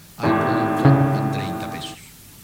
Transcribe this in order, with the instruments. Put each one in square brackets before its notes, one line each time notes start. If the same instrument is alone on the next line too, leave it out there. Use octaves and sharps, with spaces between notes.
[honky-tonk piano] G#1 D#2 A2
[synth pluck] C#3